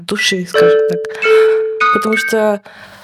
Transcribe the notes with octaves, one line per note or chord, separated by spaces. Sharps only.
B6
A4 D5 G6
A4 F6 C#7 E7
D#6 F#6 C#7 D#7
G6 C#7